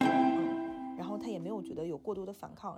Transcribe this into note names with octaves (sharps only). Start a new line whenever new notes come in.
C4 E4 G5